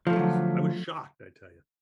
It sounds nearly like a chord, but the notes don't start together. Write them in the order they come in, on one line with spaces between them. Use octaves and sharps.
F3 A3 D#3 F#3 D3